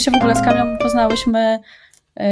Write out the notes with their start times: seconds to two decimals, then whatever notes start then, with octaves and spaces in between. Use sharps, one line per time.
0.14 G5
0.20 A#2 G#3 C4 F5
0.36 F5
0.50 D#5
0.80 D5
1.10 C5